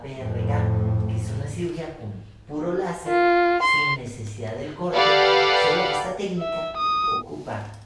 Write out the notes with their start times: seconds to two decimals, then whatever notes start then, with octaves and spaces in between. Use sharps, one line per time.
0.18 F2 A2
3.08 F4
3.62 C6
4.95 G4 A4 B4 D5 F5 F#5
6.39 E5
6.77 D#6